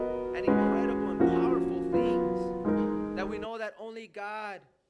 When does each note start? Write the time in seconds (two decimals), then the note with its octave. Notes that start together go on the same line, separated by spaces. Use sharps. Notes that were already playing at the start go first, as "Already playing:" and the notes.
Already playing: B3 F#4 A#4 D#5
0.47 G#3 C#4 F#4 B4
1.20 F3 A#3 C#4 F#4
1.93 F#3 B3 F4
2.65 G#3 D#4 A#4